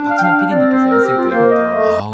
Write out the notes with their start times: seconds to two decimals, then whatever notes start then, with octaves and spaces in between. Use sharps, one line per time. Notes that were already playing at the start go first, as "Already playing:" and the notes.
Already playing: D4
0.10 F5
0.18 G5
0.23 F5
0.50 C4 D5
0.71 C5
0.91 A#4
1.04 G4
1.17 F4
1.31 A#3 C5
1.51 D#5
1.71 A3